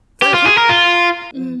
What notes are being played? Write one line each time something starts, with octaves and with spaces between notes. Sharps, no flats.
G4
F4
G#4
A#4
F4